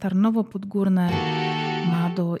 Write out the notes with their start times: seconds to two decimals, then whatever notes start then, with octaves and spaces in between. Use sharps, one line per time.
1.08 D#3 A#3 F#4 G4 A4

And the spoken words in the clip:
Tarnowo Podgórne, ma do